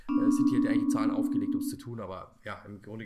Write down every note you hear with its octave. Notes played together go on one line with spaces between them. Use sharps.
B3 C#4 D4